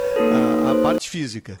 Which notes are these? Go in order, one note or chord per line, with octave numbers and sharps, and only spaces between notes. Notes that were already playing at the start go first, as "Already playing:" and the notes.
Already playing: B4 C#5
A#3 D#4 F#4 A4
C5